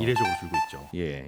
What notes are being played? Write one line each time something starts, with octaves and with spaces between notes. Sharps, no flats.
A5
G5
A5